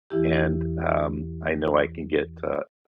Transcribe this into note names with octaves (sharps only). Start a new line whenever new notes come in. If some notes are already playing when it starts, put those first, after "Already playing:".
E2 E3 E4 G4